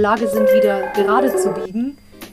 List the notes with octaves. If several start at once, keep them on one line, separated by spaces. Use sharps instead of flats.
C#5
C5
C7
G6
G#5
G4
D5
F#4
A4